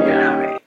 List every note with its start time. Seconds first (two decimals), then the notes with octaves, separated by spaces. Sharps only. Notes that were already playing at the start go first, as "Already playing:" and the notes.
Already playing: D#3 G3 A#3 C#4 D#4
0.09 G4
0.29 G4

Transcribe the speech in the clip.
You're Yeah. not right.